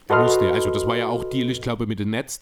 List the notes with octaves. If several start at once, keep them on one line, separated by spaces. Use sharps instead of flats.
F#4 A4 B4 D#5 C6 F6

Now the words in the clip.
Er musste, also das war ja auch Deal, ich glaube, mit den Nets.